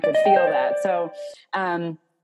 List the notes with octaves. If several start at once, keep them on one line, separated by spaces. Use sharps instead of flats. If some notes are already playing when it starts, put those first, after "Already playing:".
D5
D#5
G5
C5
D5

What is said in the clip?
could feel that. So, um,